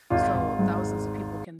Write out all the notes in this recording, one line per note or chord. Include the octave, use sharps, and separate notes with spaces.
G#1 F4
G#1
G#2